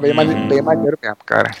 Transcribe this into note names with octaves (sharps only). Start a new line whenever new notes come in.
A2 E3 C4
A2 E3 C4